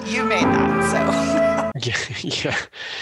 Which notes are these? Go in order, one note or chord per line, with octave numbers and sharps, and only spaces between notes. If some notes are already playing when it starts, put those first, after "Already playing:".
Already playing: F1 F2
A4
F1 E2 C#3 E3 G4
G4
E5
E5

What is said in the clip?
you you made that so yeah yeah